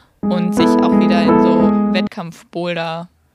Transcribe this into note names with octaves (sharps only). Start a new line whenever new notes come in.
G#3
B3 E4 A4
G#3
B3 E4 A4
G#3